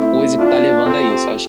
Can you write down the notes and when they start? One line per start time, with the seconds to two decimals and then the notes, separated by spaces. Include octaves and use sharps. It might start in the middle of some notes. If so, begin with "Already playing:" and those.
Already playing: A3 C4 E4
0.39 D4 F4
0.86 C4 A4
1.09 G4